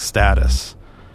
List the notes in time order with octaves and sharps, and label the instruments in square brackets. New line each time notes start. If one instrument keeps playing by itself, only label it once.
[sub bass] B1